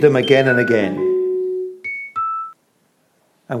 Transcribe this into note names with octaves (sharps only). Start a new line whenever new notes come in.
G7
F#6
D4
F#4
C#7
E6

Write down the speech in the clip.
them again and again. And